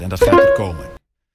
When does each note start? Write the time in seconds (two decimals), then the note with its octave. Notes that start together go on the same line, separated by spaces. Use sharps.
0.21 B4
0.27 D5
0.32 F4
0.38 C#5